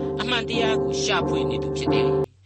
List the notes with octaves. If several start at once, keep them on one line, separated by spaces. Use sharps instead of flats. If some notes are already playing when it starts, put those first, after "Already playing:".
Already playing: D#2 D3 G3 C4
D#2 D3 G3 C4
D#2 D3 G3 C4
D#2 D3 G3 C4